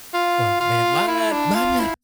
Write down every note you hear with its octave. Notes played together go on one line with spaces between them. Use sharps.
F4
F4
E4
D4
F4
E4